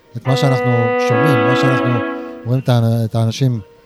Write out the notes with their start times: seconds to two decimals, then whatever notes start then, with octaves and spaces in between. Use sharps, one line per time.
0.25 B3
1.11 C#4 E4